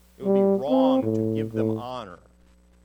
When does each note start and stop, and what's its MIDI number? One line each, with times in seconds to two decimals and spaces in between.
0.25 0.55 55
0.69 1.00 60
1.02 1.45 45
1.53 1.77 45